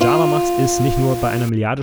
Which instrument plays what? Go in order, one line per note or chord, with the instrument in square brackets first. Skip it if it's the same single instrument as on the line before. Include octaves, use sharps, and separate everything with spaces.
[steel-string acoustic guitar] F4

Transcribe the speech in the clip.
Java machst, ist nicht nur bei einer Milliarde